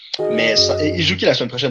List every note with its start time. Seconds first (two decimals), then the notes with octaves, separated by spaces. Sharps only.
0.19 D#3 F#4 G#4 D#5
0.58 F#2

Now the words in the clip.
Mais ça, ils jouent qui la semaine prochaine?